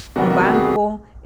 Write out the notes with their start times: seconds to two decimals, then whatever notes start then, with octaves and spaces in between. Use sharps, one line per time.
0.16 E2 C3 D#3 G3 B3 F#4
0.30 F#4
0.44 G4
0.54 G#4